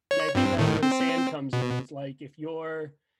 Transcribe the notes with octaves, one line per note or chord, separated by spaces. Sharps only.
C#5
G2 C4
G1 A2 D#3
C4
B2